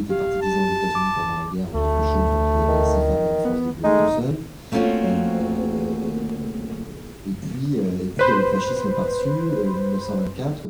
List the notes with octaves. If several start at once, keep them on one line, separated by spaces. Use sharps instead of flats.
G4 F5
A5
D6
D2 A3
D#3
B3
G#3 A3 D#4
A3 A#3 C4 C#4 F4 F#4
B4 C5